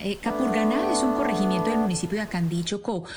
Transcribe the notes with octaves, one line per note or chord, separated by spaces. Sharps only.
A3 B3 D4